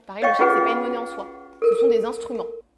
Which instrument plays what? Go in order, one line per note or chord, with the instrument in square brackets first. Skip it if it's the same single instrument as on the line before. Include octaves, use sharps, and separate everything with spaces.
[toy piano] C#5 D#5 F5 G5 C#6
C#4 F4 F#4 G#4 B4 F#5
A4 A#4